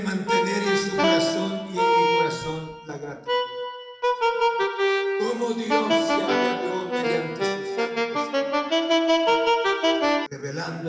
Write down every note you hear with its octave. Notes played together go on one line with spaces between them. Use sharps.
A#4
G4
D4
E4
A#4
B4
B4
A#4
A#4
G4
G4
D4
E4
D4
D3 G3 B3
B3
A#3
G3
A#3
A#3
D4
C#4
D4
E4
E4
E4
A#4
A#4
G4
E4
D4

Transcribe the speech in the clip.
mantener en su corazón y en mi corazón la gratitud. Como Dios se apiadó mediante su Santo Espíritu, revelando